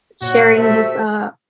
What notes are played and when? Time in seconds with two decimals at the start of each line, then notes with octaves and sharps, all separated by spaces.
0.21 A#2 F#4 C#5
0.55 A3 F#4 G4 C5 E5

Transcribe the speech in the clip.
sharing his uh,